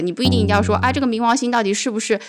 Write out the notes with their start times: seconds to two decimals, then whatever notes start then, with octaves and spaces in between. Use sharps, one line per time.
0.25 F#2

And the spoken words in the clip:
你不一定一定要说啊，这个冥王星到底是不是？